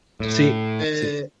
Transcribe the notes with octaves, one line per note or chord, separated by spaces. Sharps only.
A2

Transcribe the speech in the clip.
Sì, eh, sì.